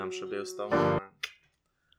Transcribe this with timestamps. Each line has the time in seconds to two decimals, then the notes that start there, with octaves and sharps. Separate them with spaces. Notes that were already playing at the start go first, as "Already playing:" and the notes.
Already playing: F#3
0.71 G2 D3 F3 A#3 D5